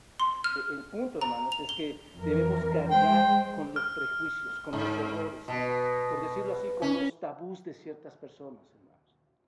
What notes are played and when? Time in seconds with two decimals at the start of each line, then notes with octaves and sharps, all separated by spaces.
0.20 C6
0.44 F6
1.21 A#5
1.52 F7
1.69 G7
2.15 F2 E3 A#4
2.90 G#3 C5 G5
3.76 F6
4.73 G#2
5.48 B2
6.82 C#4